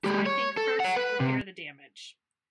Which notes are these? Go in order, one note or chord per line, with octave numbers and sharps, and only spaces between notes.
G#3 G4
C#5
A4
C#5 F#5
B4
C3